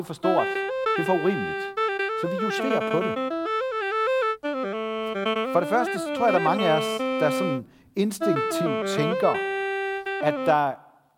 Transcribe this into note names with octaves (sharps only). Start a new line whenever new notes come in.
E4
G4
G4
C5
A4
G4
G4
A4
G4
G4
A4
C5
A4
G4
A3
A3
A3
A3
A3
C4
E4
A4
C5
A4
G4
A4
C5
A4
D4
C4
G3
A3
G3
A3
A3
C4
D4
E4
G4
E4
D4
C4
C4
G4
C4
A3
C4
E4
A4
E4
A3
G3
A3
C5
A4
G4
G4
D4
C4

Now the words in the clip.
er for stort, det er for urimeligt. Så vi justerer på det. For det første, så tror jeg, der er mange af os, der sådan instinktivt tænker, at der,